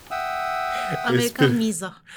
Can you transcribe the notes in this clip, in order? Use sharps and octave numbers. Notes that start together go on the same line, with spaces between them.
E5 F#5 G5 D#6 E6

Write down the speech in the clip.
Amerikan espri- mizah.